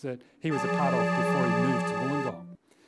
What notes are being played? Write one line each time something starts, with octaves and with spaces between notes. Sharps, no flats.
F3 F#3 G#4 D5 A5